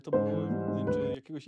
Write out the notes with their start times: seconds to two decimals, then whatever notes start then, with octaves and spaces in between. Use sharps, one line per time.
0.13 G#2 C5
0.32 E3
0.50 G3
0.68 G#2
0.87 D2 B4